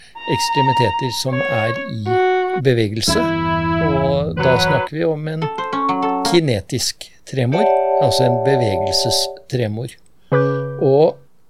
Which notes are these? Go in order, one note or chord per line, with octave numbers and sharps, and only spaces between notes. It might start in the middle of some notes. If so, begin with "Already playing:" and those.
A#5
C#5
F#4
G1 E2 E4
F#3 B4
A4
C5
C#4
F#3
A4
A#3
G4 C#5 D5 E5 F#5 A5
C#3 B4 D6 G6